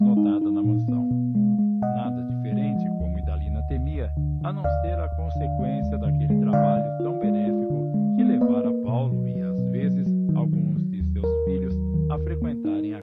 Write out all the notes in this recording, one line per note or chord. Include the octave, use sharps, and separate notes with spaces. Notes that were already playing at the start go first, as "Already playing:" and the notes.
Already playing: G#3 F5
D#4
D#4
A#2
B3
B2
G#3
G#3
B2 D#5 F#5
B3
B2
G#3
F3
D2
D2
D2
D2
D2
D3
D3
D#2 D5 F5
D#2
D#2
D3
G#3
D#2
D3
G#3
D3 D5 F5
D3
F4
G#3
F4
D3
G#3
B3
A#3 B4 D#5
A#3
B2
F#3
F#3
B2
F#3
F#3
D#3
F#3
F#3
D#2
D#2 A#4
F#3
D#2
D#3
D#2
A#3
D#4